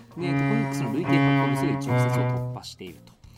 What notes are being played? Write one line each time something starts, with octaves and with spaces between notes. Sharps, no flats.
C#3
C#3
B2